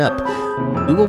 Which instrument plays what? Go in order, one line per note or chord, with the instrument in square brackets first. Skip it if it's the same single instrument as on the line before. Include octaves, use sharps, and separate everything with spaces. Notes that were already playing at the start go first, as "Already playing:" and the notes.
[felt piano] C4 G6 [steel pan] C#5 A5 D#6
[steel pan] G#4 A5 B5
[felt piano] D#2 C3
F2 E6
[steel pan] C#5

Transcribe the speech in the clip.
up. We will